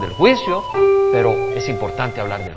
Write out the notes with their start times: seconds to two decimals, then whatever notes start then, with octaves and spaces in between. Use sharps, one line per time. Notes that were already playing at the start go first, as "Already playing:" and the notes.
Already playing: B5
0.33 B5
0.45 C6
0.55 B5
0.69 A5
0.74 G4 G5
1.50 E5
1.55 F5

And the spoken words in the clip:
del juicio, pero es importante hablar del